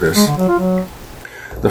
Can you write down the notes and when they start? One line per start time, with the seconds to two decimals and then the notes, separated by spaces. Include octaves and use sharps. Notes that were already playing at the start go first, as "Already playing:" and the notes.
0.16 G#3
0.26 D3
0.37 F#3
0.48 F4
0.59 F#3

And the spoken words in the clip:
this. The